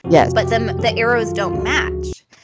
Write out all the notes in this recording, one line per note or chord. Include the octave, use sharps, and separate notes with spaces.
F2 C3 F3 F#4
G4
F#2 D#3 F#3 A4
F4
F4
D2 C#3 F3 F#4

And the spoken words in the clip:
yes but the the arrows don't match.